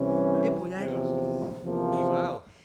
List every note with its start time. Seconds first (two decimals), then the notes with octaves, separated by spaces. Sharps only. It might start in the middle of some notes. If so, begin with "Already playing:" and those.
Already playing: C2 C3 E3 C#4
0.76 E2 C3 F3
1.64 E2 C3 F3 A#3